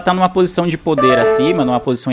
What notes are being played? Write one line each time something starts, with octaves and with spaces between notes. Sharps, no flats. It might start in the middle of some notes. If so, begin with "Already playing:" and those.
D5
E5
A4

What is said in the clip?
tá numa posição de poder acima, numa posição